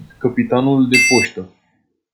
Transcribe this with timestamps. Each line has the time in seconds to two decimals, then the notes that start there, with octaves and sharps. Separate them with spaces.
0.94 C7 E7